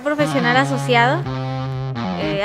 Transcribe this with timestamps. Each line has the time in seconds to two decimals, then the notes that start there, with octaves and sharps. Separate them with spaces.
0.19 D#3
0.31 C#3
0.39 F3
0.43 D#3
0.55 C#3
1.25 C3
1.95 A#2
2.04 F#2
2.13 F2
2.22 D#3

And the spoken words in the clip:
profesional asociado, eh,